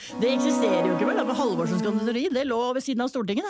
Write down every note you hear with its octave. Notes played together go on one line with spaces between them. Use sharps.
B3 C#4 D#4
A3